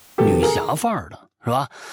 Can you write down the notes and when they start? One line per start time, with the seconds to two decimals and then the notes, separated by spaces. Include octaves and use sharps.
0.18 F2 C3 D#3 F#3 B3 G4 A4
0.43 G#4 A#4